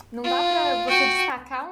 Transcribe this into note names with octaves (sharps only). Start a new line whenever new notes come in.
F4
F#4 G5